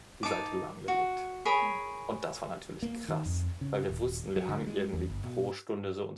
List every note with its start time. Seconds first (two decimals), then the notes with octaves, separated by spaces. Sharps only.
0.23 D#4 A5 D6
0.88 F#4
1.45 G#4 A#4 C#5 B5
2.82 A#3
3.08 D#3
3.26 F2
3.61 C#3
3.89 D#1
4.36 F#3
4.49 D3
4.67 G#3
4.93 E2
5.10 G1
5.24 B2